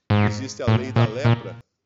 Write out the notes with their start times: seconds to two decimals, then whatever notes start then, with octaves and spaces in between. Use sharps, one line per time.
0.10 G#2
0.68 A2
0.96 A#2
1.25 A#2